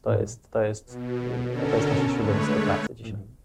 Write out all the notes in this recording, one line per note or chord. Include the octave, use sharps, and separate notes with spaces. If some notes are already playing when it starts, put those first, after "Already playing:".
B2
B2 D3 C#4 A4 A#4
D3 G#3 A3 B4 C#5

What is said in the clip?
To Mhm. jest, to jest, to jest nasze środowisko pracy dzisiaj.